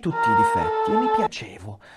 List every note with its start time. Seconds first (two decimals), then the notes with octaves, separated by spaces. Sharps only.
0.13 A#4
0.64 A4